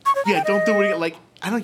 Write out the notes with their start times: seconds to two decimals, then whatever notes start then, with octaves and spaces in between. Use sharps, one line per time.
0.06 C#6
0.15 C#5
0.25 A#5
0.35 G5
0.44 D#5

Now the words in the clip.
yeah, don't do it again. Like I don't.